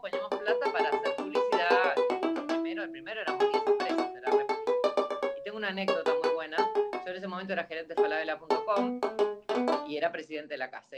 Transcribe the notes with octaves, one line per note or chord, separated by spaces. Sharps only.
C#5
D5
B4
A4
A4
A4
C#5
D4
B4
A4
B4
C#5
B4
F#4
E4
D4
E4
F#4
G#4
A4
G#4
F#4
E4
F#4
A4
G#4
A4
B4
D5
D5
D5
C#5
C#5
B4
B4
A4
G#4
F#4
G#4
A4
B3
A3
G#3
A3
B3
E4
D4